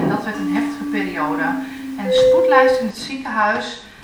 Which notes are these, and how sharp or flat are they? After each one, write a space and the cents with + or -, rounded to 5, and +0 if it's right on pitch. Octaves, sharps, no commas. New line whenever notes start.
D4 -30
C4 +30
C5 -35